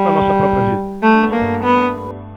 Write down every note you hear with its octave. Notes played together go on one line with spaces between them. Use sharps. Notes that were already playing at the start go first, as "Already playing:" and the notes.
Already playing: G3
A3
A#3
B3